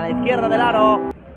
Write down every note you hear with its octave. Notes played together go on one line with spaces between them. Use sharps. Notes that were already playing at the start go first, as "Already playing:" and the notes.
Already playing: A2 E3
B1 B3
C4
G3
D4
E3 C4
C3